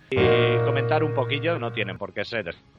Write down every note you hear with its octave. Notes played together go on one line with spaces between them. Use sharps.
A#2 A#3 D#4 F#4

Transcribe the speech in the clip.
Y comentar un poquillo, no tienen por qué ser